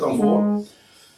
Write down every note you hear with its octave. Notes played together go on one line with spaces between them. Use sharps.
G#3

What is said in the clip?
dan voor?